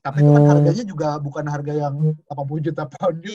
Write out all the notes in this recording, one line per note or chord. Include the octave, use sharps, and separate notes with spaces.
D3
D#3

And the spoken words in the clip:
Tapi itu kan harganya juga bukan harga yang 80 juta pound juga.